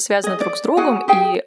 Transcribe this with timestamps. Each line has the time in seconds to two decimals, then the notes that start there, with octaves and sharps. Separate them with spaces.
0.24 G#4 D#5
0.40 D5
0.77 F#4 G#4 F#5 G#5
1.08 G4 G#4 G5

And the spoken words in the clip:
связаны друг с другом, и